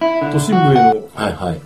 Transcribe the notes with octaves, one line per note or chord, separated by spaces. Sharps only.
E4
D3
F#4
F#5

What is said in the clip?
都心部へのはいはい。